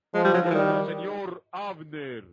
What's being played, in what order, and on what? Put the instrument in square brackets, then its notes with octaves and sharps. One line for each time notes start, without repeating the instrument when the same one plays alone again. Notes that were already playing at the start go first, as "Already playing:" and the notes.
[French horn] F3 [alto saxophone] G#3
[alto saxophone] G3
F#3
F3
E3
[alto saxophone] D#3 [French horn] G3